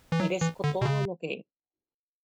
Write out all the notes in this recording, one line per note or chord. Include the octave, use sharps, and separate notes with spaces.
E3
F#3
E3
D3
B2
C#3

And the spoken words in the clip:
merezco todo lo que